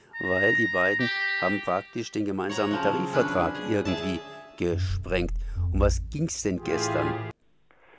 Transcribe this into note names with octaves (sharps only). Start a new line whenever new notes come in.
A#5
G4
C#5 F#5 A#5
C#3 F3 F#3
C#4 D4 B4
G#4
G#4 E5 A5
F#2
E1
F2
A1
A2 E3 F4 G4 G#4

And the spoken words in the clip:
weil die beiden haben praktisch den gemeinsamen Tarifvertrag irgendwie gesprengt. Um was ging es denn gestern?